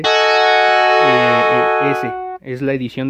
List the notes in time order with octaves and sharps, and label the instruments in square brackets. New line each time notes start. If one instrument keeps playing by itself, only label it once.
[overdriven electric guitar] F#4 [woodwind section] A4 D#5 G#5